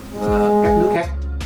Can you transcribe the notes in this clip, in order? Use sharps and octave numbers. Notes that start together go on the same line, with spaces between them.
G#3